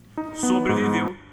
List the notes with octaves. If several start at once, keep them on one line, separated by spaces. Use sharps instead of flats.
D#4
B3
G#2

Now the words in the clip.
Sobreviveu,